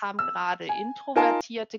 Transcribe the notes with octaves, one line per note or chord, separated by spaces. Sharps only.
E6
G#5
D#4 F4 A#4 G#5 A5 C6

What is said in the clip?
haben gerade introvertierte